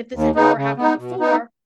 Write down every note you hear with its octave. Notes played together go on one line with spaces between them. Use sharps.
D#2
C#3 B3 D#4
C#3
B3 D#4
B2
B3 D#4